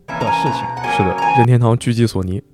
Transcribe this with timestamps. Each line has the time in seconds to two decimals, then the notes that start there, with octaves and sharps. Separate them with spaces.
0.08 E3 A#3 C#4 E5
0.21 A#5
0.27 G#5
0.46 B2 A#5
0.77 F#5
0.83 F#3 A#3 C#4 G#5
1.18 A#5
1.22 E3 G#5